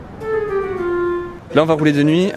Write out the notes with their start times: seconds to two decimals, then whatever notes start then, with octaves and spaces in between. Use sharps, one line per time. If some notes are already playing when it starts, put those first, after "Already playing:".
0.20 A4
0.33 G#4
0.48 G4
0.62 F#4
0.76 F4